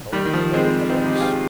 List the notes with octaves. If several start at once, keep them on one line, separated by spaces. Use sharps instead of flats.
D#3 G3
D#3
F3
G#3 C4
C4 D#4
D#4 G4
G4
F4 G#4